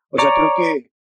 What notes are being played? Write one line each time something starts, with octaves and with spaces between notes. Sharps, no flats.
C#5 D5 A#5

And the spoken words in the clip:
O sea, creo que